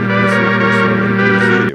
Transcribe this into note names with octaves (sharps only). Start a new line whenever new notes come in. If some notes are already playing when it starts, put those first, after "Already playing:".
Already playing: A#2 G3
B4 D5
A#4 C#5
A#4 C#5
G4 B4
F#4 A#4